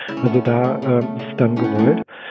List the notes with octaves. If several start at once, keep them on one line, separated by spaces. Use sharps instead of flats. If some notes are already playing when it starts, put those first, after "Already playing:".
C#3 E4
C#4
A3 B3
C#4
C#3 B3
A3
C#3
A3
C#3
A3
A2 C#4
B3
E3 A3 B3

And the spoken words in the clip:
Also da ähm, ist es dann gewollt.